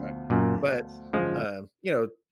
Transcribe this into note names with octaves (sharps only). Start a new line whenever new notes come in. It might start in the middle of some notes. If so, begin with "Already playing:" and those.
Already playing: D2 D3 F3 B3 F4
F#2 A#2
G#1 F#2 D3 F3 G#3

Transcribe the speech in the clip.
Man, but uh, you know,